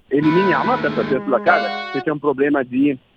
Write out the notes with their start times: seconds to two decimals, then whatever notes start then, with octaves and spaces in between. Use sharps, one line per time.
0.23 D#2 A3 B4
0.87 G#3
1.47 F#4 D5 F5 F#5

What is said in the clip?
Eliminiamo la tassazione sulla casa. Se c'è un problema di